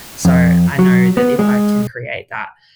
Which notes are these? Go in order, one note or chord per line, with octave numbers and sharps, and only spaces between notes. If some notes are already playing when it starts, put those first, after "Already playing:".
F2
F#3
B3
G#3